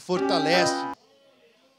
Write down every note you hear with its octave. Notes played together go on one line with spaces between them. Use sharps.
C#4 G4 G5
F4 B4 D#5 B5 E6 G6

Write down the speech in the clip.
fortalece.